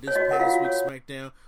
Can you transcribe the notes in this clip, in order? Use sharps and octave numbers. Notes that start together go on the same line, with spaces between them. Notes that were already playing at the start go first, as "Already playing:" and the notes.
C#5
F#4 D#5
A#4 F#5
F4 F5
F#4
C#5